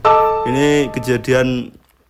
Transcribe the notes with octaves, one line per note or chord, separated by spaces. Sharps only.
A4 D#5 A5 D6 E6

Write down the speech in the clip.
ini kejadian